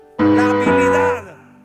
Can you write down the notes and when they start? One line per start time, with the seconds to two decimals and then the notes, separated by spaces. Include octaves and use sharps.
0.19 G#2 B4
0.66 F#2 B4